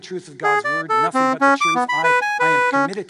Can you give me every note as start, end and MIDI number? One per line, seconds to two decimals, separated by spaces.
0.43 0.59 68
0.65 0.81 74
0.89 1.06 69
1.14 1.33 60
1.41 1.54 61
1.61 1.74 86
1.75 1.84 59
1.89 2.02 83
2.04 2.19 71
2.22 2.37 80
2.40 2.70 71
2.73 2.85 61